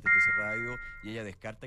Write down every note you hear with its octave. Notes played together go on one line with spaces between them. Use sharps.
F6 A#6 C7